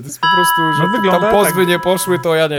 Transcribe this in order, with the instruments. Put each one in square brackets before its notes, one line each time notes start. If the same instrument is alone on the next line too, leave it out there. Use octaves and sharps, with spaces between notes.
[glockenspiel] B5 E6 G#6 F#7